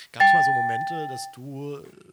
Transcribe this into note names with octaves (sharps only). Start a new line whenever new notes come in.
G5 A6